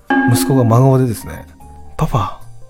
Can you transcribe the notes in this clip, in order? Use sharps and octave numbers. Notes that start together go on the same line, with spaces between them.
C4 C#4 F4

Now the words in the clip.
息子が真顔でですね、パパ、